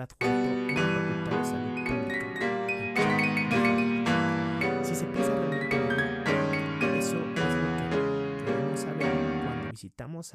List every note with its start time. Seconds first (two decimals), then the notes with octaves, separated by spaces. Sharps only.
0.21 B2 G3 B3 C#7
0.69 C#7
0.76 G2 E3 G3 D#7
1.31 B2 G#3 B3
1.77 D#7
1.86 B2 G3 C#4 C#7
2.10 A#6
2.14 B6
2.36 A#6
2.41 A#2 G3 A#3 B6
2.69 D#7
2.96 G#2 D#3 G#3 B3 C#7
3.10 B6
3.19 C#7
3.23 D#7
3.37 C#7
3.51 A#2 G3 A#3 D#7
3.65 C#7
3.78 D#7
4.06 G2 E3 A#3
4.61 C#3 G3 B3 C#7
5.16 C#3 G3 A#3 C#4
5.52 A#6
5.61 B6
5.71 E2 C#3 G3 A#3 C#7
5.90 G6
5.98 G#6
6.26 G2 D#3 G#3 C#4 B6
6.53 C#7
6.81 A#2 G3 C#4 D#7
7.36 E2 C#3 E3
7.91 C#3 G#3 C#4
8.46 C#3 G3 A#3 C#4
9.01 E2 D#3 G3 A#3 C#4 C#7